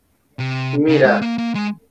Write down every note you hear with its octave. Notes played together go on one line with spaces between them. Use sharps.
C3
C#3
G#3
A#3
A#3
G#3